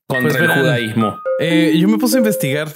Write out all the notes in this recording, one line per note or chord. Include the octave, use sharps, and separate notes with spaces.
A#6
G6
D#6
C5
D#4
C5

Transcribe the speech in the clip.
contra pues el judaísmo? Eh, yo me puse a investigar